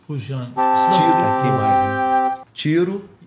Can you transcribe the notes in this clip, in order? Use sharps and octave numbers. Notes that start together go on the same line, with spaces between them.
C4 G4 A5
G5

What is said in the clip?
Fugindo. Tiro. Que imagem, né? Tiro,